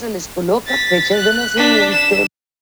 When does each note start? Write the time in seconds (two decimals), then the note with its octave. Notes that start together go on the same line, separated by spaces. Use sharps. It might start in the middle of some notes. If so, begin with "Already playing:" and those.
0.67 A6 B6
1.14 F#6
1.57 D4 B6
1.92 E7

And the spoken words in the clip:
se les coloca fechas de nacimiento.